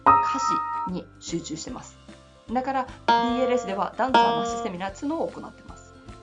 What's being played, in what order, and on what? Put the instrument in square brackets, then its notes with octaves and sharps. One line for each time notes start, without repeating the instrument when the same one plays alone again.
[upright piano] A#5 D#6 E6
[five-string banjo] A#3
A#3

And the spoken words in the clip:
歌詞に集中してます。だから DLS ではダンサーの足セミナーっていうのを行ってます。